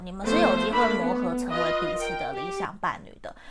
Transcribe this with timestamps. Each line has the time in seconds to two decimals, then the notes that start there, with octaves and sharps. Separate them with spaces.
0.23 F3 A3 B3 C5
0.70 A3 A#3 D4 B5
0.99 B3
1.52 F4 B4 D#5
1.97 A#4 G5
2.32 G4